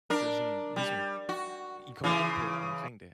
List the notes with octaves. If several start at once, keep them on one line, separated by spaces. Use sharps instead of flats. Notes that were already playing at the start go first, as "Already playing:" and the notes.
D4 A#4
G3
F#4
C#3 E3